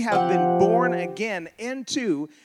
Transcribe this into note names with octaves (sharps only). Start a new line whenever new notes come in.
F3 C4 G4 F#5